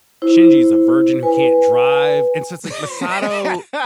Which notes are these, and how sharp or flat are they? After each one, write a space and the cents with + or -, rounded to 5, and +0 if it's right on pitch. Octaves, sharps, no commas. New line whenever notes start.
E4 +0 C5 +0
B4 +0 G#5 -15